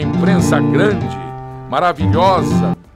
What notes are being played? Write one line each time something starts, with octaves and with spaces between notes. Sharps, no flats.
A#2 D3
C3 F3
C3 F3
A#2 D3
A#2
C3
G2
A#2
C3
A#2 D3
C3 F3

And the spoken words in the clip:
imprensa grande, maravilhosa,